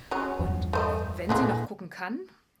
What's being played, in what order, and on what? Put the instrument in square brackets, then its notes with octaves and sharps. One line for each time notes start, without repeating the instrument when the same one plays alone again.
[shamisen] F#3 G#3 C#4
[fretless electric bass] E2 G2 F3
[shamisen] A3 C5 D#5
[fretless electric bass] A#2 [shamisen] D3 E3 G#3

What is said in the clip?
Und wenn sie noch gucken kann,